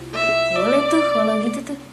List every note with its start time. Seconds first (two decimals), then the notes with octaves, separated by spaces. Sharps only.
0.14 E5
0.56 D5